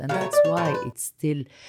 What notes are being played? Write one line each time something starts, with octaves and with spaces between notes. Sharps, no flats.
C#3 F#3 A3 F5
C#5
D5
C#5
A2 F3 C#5
C5
B4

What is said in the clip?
And that's why it's still